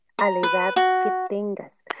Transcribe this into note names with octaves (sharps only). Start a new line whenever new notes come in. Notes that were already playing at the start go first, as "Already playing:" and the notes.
A#5
B4
F#4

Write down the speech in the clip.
a la edad que tengas.